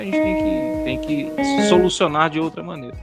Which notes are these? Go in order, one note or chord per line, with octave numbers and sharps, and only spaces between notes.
D#4
C#4
G#3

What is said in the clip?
A gente tem que, tem que solucionar de outra maneira.